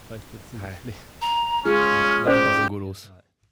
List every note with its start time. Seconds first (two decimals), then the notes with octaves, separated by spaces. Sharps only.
1.22 A#5
1.65 G#3 C#4 F4 G#4 F6
2.27 C#4 G4 A#4 C5 D5